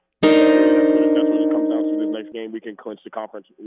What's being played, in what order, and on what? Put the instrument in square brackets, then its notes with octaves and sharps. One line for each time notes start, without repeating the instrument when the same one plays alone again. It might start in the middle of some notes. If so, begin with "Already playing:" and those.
[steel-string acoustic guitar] D4 D#4 A#4 C5